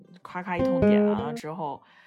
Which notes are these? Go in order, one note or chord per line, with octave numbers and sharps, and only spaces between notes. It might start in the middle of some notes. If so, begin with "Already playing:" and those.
C4
G#3
A#3